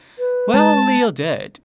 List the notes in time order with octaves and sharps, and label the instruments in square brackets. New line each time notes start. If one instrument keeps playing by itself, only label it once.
[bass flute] B4
[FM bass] G#3 [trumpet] A5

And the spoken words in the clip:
Well, Leo did,